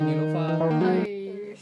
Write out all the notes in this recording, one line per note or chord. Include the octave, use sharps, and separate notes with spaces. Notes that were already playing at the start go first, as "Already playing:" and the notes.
Already playing: D#3 D#4
E3 D#4
E3
D#3 A#3
F#3 G#3